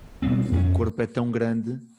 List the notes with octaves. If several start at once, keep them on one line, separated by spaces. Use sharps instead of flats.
B2 G3 B3 C4
F2 A#3 C#4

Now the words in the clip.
o corpo é tão grande